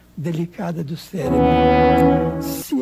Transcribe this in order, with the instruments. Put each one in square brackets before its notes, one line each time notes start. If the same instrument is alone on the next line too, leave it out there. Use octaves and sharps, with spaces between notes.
[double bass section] D#2 E3 C#4 [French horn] B3